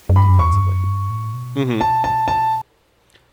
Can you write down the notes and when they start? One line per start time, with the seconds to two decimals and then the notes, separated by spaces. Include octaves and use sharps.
0.10 F#2
0.16 G2 B5
0.29 F#2
0.39 E2 C#6
0.53 G2
0.63 F#2
0.86 G2
1.10 A2
1.34 B2
1.81 A5
2.04 A5
2.28 A5